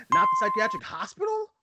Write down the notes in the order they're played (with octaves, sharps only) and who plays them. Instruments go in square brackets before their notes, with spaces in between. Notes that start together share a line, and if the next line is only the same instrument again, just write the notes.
[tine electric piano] C6